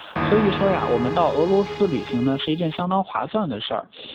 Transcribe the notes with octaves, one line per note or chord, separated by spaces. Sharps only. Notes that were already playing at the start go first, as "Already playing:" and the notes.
G1 D#2 E4 G#4